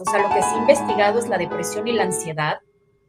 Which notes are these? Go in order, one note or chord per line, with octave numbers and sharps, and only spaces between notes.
G#3 A5 C#6
G#5 B5
G#3 F#5 A5
G#5 B5
G#2 B5
A5
G#2 G#5
F#5 A5
G#3
G#3
G#2 G#4 B4
G#2
G#4
A2 F#4 A4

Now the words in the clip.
O sea, lo que se ha investigado es la depresión y la ansiedad